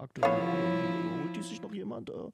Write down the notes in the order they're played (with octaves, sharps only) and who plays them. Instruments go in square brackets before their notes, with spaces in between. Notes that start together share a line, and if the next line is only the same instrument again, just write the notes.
[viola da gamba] F3 E4 [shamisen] B3 F5 [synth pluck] C#5